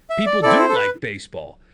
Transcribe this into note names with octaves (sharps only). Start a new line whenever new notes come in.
E5
D5
C4 E4 A4 D5
C5
A4
B4